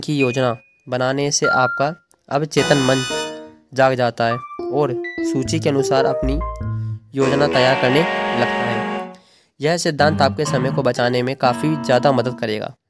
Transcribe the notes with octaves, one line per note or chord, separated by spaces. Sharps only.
D#7
F6
B1 E3 B4 D#6 F#6 A6
A#3 D#4
D6
F4
B6
E4
A2
G4
A#4
D#5
A1
C6
A2
E2
F#3 A#3 D4
G#3 A#3
G2 G#3 G4
C#2 D#3 A#3 C#5 D5 C6
G4
A#3 E4